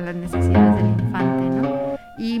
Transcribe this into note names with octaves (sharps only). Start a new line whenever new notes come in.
E2
F2
G#2
A2
B2
C3
C#3